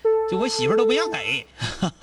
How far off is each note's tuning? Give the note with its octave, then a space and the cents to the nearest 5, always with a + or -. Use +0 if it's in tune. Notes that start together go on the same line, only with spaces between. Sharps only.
A4 +5